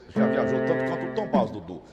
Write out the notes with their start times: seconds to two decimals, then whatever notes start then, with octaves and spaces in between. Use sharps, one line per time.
0.16 C3 A3